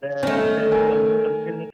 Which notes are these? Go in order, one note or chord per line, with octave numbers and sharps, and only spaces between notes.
D#3 A3 C#4
A#4 G#5